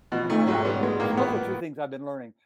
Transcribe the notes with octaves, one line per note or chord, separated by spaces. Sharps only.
B2 F3
D#3 A3
G#2 F#3
G3 B3
G#3 B3
A2 A#3
F3 B3
A#3